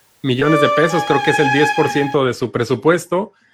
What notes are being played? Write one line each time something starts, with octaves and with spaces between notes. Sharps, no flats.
D5
G#5